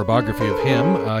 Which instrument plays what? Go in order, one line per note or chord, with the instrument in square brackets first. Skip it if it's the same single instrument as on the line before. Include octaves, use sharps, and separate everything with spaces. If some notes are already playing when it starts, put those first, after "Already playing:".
Already playing: [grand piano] B4 C#5
[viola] D4
[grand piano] A#4 C5
A4 B4
G#4 A#4
[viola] C#4 [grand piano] G4 A4
[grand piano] G#4 A#4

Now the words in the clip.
a biography of him. Uh,